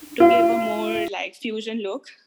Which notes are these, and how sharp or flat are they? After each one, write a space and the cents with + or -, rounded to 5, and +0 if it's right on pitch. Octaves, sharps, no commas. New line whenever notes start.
F4 -40